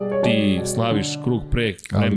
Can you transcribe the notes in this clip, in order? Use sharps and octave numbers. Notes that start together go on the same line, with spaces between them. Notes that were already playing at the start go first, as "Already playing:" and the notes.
Already playing: B2 G3 G#4 D5
C#5
G3 D5
B2
D3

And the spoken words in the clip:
ti slaviš krug pre vremena.